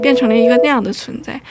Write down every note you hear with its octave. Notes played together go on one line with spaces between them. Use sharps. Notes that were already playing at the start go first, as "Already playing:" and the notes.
Already playing: A3 B3 D4
E3 F#5
E5
E3
D5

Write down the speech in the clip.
变成了一个那样的存在。